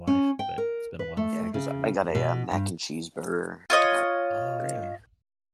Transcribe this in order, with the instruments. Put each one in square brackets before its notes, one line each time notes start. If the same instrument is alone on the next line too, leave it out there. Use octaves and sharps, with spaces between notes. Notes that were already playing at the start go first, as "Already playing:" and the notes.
[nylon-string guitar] C#4
G5
A#4
B4
A3
C#3
B2
G2
[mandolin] F4 C#5 D#5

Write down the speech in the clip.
wife. But it's been a while. Yeah, because I got a uh, mac and cheese burger. Oh Great. yeah.